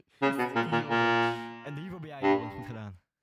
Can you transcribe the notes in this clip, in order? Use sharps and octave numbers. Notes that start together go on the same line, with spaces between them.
C#3
B2
A#2
A#2
A#2
G2